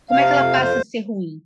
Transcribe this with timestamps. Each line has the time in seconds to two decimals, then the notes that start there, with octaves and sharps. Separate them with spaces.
0.11 C3 F5
0.32 F2
0.54 F2 C5